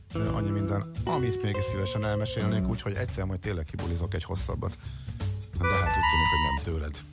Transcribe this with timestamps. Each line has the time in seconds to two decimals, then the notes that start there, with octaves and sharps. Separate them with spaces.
0.15 E3
1.07 F#4
1.54 C5
2.40 F#2
5.63 B4 D6
5.86 A5
6.03 A#5 B5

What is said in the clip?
annyi minden, amit még szívesen elmesélnék, úgyhogy egyszer majd tényleg kibulizok egy hosszabbat. De hát úgy tűnik, hogy nem tőled.